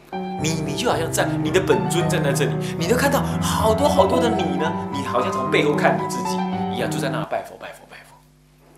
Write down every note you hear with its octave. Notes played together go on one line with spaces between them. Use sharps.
F#3 G5
C2
C2
C2
D#3
D#2
F#3 A5
F#5
D#2 D#5
C5
B2
F#3
E2 D#5
E2
F#2
F#2
F#5
F#2 E5
E5
E3 E5
F#5
F#3 G5
B5
G2 A5
G2 B5
C6
G2 D#6
C6
D#3
F#3
F#3 B5
B5
F#3 A5
G5
G2 F#5
D#3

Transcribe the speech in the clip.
你你就好像在你的本尊站在这里，你都看到好多好多的你呢，你好像从背后看你自己一样，就在那拜佛拜佛拜佛，